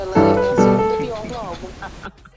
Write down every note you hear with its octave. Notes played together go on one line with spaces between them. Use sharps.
G2 E3 G3 A4
B4
B2 G3 A4
A4